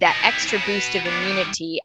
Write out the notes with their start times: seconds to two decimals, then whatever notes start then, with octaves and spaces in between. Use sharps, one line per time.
0.06 F3 D#4
0.21 C4 E4
0.49 C#3
0.64 F#4 B4
1.06 B3 D4
1.23 D#3 G3